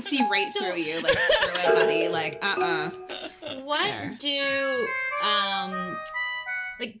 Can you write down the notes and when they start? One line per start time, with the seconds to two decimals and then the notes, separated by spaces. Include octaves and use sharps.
0.20 G#5
1.65 F#4 G4 A4 A#4 E5 G#5
2.57 F#4 F#5
4.39 C#5
4.86 C5
5.11 D5
5.43 G5
5.72 D#5
6.15 B5
6.47 F#5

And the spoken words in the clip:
see right So- through you. Like, screw it, buddy. Like, uh uh What There. do um like